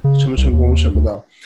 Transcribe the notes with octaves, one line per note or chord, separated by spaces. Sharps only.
C#3
C2
D#2
D2